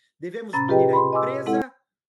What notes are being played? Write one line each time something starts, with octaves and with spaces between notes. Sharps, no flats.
A2 C3 C#4 A#5 B5 A6
F4 G4 G#4 B4 D#5 G5
B5 C6
D#5 G#5 C6 D6 E6
G#3 C4 E4 A4 F#5